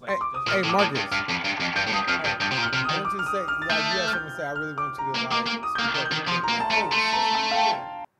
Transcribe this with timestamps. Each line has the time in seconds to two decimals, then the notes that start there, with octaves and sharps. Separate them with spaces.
0.08 C6
0.21 D6
0.34 D#6
0.47 A#2 F6
0.64 A2
0.69 D6
0.79 A2
0.96 G2
1.11 G2 F6
1.29 F2
1.44 G2
1.60 F2
1.76 G2 G6
1.87 A2
1.92 G2 D#6
2.08 F2 F6
2.25 G2 G6
2.41 G2 G6
2.51 C3
2.58 A#2
2.63 F6
2.73 C3 F6
2.84 D#6
2.89 D#3
3.05 D6
3.19 F6
3.26 D#6
3.48 F6
3.62 A6
3.69 A3 G6
3.91 A6
4.07 F6
4.13 G6
4.56 F6
4.78 D6
4.98 A#5
5.15 A#3
5.31 A#3 D6
5.46 A#3
5.63 D#6
5.75 A#3 G6
5.84 F6
5.95 D#3
6.05 G6
6.11 D#3
6.27 F3 C6
6.43 A#3 A#5
6.60 A5
6.70 A3
6.76 A#5
6.91 A3 C6
7.13 A#5
7.35 A5
7.51 F5
7.56 G5